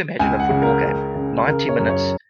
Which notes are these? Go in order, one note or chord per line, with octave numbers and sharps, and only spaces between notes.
C#2 G#5
F#5
C#3
A#4
C#2
C#3
C#3 A#4
C#5
F#2
C#5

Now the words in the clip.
imagine a football game, 90 minutes,